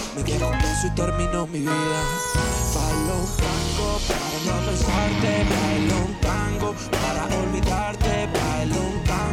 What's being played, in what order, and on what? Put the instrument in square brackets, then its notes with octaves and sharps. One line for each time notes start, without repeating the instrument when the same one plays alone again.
[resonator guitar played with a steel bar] B4 D#5
[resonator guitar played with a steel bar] C4 [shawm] G#5
[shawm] D#5
[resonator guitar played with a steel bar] C#3 G#3 [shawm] B4
[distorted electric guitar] G2 D#4
[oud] G3 D4 E5
F2 C#3 E4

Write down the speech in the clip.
me dejó un beso y terminó mi vida. Bailo un tango para no pensarte, bailo un tango para olvidarte, bailo un tango,